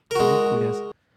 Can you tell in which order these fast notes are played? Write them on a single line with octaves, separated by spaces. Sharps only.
A#4 F#4 G#3